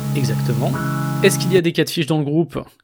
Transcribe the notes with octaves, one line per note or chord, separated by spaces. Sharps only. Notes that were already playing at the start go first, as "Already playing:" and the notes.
Already playing: C#2 C#3 G#3 D#4 A4
C#3 E3 G#3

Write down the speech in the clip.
Exactement. Est-ce qu'il y a des cas de fiches dans le groupe?